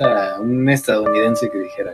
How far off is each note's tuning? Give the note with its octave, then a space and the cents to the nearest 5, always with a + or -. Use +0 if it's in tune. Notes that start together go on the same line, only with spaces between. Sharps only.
D5 +15
D5 +0